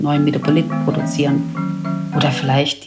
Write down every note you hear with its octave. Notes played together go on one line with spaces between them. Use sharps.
F#3 B3
D#3 G#3 B3
D#3 G#3 B3
D#5
E3 A#3 C#4 E5
E3 A#3 C#4
D#3 F#3 C#4
D#3 F#3 C#4 E5
F#3 A#3 C#4 F#5
D#5
B4
F#3 A#3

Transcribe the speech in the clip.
neuen Metabolit produzieren, oder vielleicht